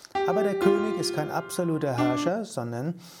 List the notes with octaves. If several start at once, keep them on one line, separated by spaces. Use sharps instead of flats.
G4
F4
D4